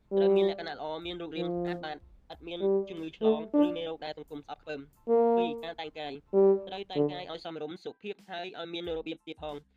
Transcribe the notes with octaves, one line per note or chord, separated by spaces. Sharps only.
G3
F3
G3
A3
D4
A#3
G3
D3